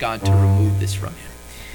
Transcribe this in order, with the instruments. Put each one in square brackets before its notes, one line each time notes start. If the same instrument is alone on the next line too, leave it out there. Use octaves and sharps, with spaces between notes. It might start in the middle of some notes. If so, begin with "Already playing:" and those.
[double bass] G2